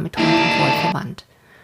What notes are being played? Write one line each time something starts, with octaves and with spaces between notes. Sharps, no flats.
D#2 A#3 D4 E4 D#5 A5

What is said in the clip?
mit Hund und Wolf verwandt.